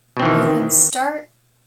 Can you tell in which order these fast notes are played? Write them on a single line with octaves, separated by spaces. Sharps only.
B2 C4 E3 D#3